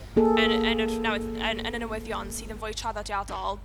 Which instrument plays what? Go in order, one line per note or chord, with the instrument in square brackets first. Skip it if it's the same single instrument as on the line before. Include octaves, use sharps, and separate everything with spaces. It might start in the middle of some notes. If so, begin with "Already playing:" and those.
[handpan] A#3 G#4 A4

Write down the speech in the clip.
yn, yn, yr, yn, yn y newyddion sydd yn fwy traddodiadol.